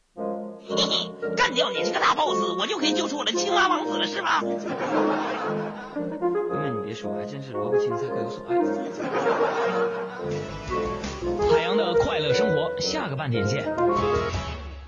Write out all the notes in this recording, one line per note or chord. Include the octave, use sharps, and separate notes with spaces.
F#2 F3 G#3
F#2 D3 F3 G#3 F#4
F#2 D3 F3 G#3 A#4
B4
B4
F2 F3 G#3 A#4
F2 F3 G#3 F#4
G#2 F3 G#3 D#4
G#2 F3 G#3 F4
F4
D#4
A#2 G#3
A#2 G#3
F2 D#3 G#3 D#4
F2 D#3 G#3
F#2 F3 G#3 D4
D#4
F4
G#4
F#2 F3 G#3 G#4
G#2 F3 G#3
G#2 F3 G#3 F#4
G#4
F4
F#2 F3 G#3 F4
F4
F#2 F3 G#3 D#4
A#2 F#3 G#4
A#4
A#4
A#4
A#2 F#3
F2 D3 G#3
F2 D3 G#3 F#4
G#2 F3 G#3 F4
G#4
A#4
G#2 F3 G#3 A#4
B4
A#4
F#2 D3 F#3 B4
F#2 D3 F#3
G#2 F3 G#3 A#4
D#4
F4
G#2 F3 G#3 F#4
G#4
A#4